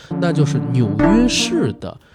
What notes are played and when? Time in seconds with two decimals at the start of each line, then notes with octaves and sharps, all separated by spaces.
0.11 D3 F3 C#4
0.99 D#1 D4 E4
1.39 A#3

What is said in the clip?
那就是纽约市的